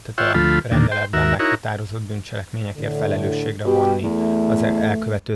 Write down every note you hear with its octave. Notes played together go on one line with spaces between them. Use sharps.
F4 C#5 E5 F#5 G5 C6
D2 F3 A3 F4 B5
D#2 A#2 D3
C5 G5
D#2 F#4 A#4 E5
D#4 E4 F#4 A#4 C#5
A2 D3
B2 G4
E2 A3